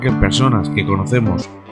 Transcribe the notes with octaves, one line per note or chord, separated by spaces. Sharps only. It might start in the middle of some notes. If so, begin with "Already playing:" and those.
D3 A3 D4
A#2 A3 C4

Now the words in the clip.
que personas que conocemos,